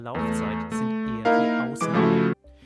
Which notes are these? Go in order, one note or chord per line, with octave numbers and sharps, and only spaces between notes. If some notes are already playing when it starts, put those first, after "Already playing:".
E2 A3
A3
A#3 D#4 E4 A#4 F5
E3 G#3 D6 D7
C#3 F3 A3 E4 F#4 A4